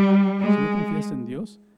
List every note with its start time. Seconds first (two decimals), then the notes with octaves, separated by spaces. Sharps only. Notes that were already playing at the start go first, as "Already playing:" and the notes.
Already playing: G3
0.40 G#3